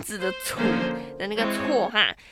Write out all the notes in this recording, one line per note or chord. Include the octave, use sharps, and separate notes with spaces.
C5
D3 F3 A#3 C#4 C5
E3 G#3 C4 C#5